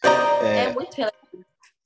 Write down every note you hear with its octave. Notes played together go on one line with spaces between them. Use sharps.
C5 D5 D#5 A#5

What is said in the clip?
É, é muito relativo.